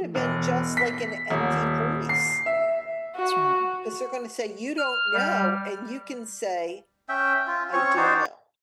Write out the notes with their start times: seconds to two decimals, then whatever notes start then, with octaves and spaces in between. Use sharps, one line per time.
0.15 E1
0.77 B6
1.30 D#1
2.09 C7
2.46 E5
3.16 F#4
4.77 F6
5.14 G3
7.09 C#4 E5 G5
7.47 F4
7.73 C4 C#4 C#5 C#6
7.97 D#4 F#4 C5 D5